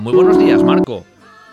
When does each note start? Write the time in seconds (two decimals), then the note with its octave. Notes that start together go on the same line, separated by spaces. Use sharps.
0.13 F#3 F#4
0.24 E4
0.30 B3
0.35 D4
0.45 D4 E4
0.62 F#3